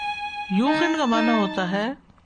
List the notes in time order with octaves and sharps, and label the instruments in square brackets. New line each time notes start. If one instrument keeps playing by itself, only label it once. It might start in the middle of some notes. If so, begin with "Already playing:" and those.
Already playing: [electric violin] G#5
[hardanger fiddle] D#4 [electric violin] A5
[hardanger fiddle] D#4